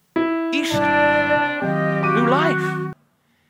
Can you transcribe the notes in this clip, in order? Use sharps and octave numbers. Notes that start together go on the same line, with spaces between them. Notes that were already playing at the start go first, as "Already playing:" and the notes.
E4
G#1 C3 G3 C4 D4 D5
D#3 F#3 C4 F4 G4 D#5
F#4 D6 D#7